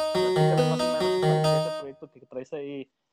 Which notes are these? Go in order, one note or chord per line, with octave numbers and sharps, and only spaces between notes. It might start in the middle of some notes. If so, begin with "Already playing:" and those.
Already playing: D#4
F#3
D#3
B3
D#4
F#3
D#3
D#4